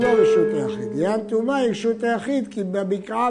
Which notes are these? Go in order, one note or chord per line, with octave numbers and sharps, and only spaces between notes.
G#3 A4